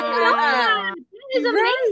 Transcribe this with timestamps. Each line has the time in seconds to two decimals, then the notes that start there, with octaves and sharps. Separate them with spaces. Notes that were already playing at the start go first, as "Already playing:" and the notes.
Already playing: A#3
0.77 G3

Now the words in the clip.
that. That is Right.